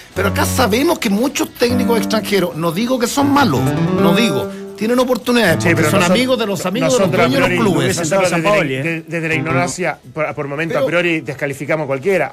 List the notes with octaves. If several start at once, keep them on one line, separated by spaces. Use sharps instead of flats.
F#2
G2
A2
A2
C3
D3
E3
F#3
G3
G2
A2
B2
C3
C3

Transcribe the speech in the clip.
Pero acá sabemos que muchos técnicos extranjeros, no digo que son malos, no digo, tienen oportunidades Sí, porque pero son amigos de los amigos de los dueños de los clubes. desde, Paoli, la, ¿eh? de- desde la ignorancia, por, por momento Pero- a priori descalificamos a cualquiera.